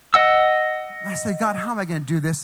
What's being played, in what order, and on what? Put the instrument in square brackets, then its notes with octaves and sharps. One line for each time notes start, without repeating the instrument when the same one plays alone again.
[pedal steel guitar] D#5 F#5 E6